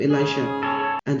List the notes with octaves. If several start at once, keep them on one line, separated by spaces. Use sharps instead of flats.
G#2 C#3 C#4 G#4
A4 C#5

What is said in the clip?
Elisha and